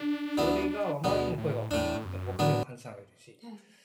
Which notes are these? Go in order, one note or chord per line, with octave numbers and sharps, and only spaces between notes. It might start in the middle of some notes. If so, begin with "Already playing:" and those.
Already playing: D4
D2 D3 B3 E4
D2 B2 D3 B3
A2
E2 A2 A3 D4
A2
F#2
A2 F#3 B3 D4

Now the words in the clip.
で、それがあまりにも声が大きくて、で他にも患者さんがいるし、はい。